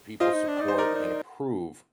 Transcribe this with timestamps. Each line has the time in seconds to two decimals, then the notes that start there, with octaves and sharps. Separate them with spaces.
0.20 F4 C5 D#5
0.34 D#4
0.48 D4
0.57 D#4 D5
0.68 C5
0.78 A#4 D5
0.95 D#4